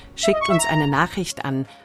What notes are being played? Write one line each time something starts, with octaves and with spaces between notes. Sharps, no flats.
E5
D#5
C#6
E5
A#5